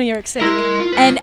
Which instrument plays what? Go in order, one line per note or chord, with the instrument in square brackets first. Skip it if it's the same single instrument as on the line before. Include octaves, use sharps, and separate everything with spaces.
[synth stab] E4 A#4 [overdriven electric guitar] D#5 C6
[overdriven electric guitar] F4
F4 B4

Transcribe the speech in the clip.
New York City. And